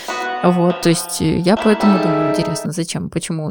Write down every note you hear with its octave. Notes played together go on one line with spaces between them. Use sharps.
B3 F#4
F3
A3 A#3 E4
G3 D#4 G#4 A4 E5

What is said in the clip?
Вот, то есть э, я поэтому думаю, интересно, зачем, почему.